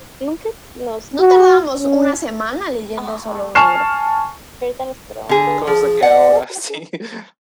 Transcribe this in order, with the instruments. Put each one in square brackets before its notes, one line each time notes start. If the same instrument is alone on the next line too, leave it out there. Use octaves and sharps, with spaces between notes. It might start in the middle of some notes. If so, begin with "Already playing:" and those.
[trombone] F#4
C#4
[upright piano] G#5 A5 C#6 F6 C7 E7
[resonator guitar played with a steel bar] D3 G#4
[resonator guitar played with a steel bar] F3 [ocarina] G#4
[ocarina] D5 [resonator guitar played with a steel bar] F#5